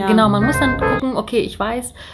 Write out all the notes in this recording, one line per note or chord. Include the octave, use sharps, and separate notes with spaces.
C3 D#3
C#2 D#4
G1 C5
B1 G#4 A4 B4 C5